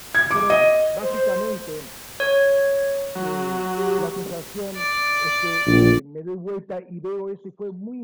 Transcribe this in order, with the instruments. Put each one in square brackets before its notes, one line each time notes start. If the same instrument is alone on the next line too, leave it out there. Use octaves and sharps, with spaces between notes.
[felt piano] G#6
D6
D#5
[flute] C5
[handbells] C#5
[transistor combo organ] F#3
[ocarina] G4
[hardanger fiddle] D5
[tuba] A#1